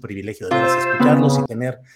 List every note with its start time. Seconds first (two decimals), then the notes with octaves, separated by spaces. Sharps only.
0.51 C3 F4 C5 E6
0.99 C#3 B3 C4 B4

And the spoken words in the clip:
privilegio de veras escucharlos y tener